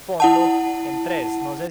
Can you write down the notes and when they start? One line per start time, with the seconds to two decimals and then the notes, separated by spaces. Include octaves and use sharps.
0.20 E4 F#5 A5